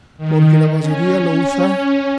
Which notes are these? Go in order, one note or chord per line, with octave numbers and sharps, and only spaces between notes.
D#3
C#4